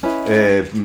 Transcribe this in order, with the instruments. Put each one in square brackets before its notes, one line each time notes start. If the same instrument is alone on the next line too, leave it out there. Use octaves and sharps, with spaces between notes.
[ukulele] C#4 E4 B4 D#5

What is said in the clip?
eh,